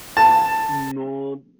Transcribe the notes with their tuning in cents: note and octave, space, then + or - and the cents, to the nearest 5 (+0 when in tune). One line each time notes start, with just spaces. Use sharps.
A5 +10